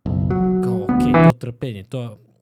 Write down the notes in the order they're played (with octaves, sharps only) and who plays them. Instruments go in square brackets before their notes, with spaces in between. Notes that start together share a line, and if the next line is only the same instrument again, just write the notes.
[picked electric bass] F#1 B1
F#3
E1 D2 B3
[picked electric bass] C2 D4 [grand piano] E3